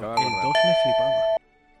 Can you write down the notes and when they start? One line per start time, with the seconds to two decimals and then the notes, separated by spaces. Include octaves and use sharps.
0.17 A5
0.55 E5